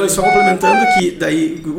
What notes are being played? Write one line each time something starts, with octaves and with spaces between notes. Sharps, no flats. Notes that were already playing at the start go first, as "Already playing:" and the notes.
F#5
A5
G5
F#5